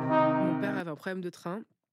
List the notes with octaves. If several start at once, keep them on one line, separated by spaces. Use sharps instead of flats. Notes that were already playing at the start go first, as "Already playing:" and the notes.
Already playing: C3 D#3
D#4